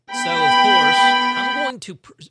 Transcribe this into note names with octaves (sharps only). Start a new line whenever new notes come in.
B3 G5 B5